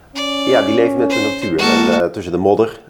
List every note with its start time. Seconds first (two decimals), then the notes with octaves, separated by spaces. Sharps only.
0.16 C#4 D5
1.10 C5
1.58 G#3 A#3 F#4 A4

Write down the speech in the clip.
ja, die leeft met de natuur en eh, tussen de modder.